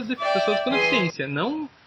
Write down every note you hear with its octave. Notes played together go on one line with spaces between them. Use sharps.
D5 E5 G5
E3 G#4 G#5 C6 D#6